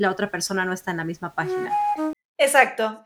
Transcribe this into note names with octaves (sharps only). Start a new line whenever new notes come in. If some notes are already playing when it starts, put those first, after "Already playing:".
F#4
G#5
D#4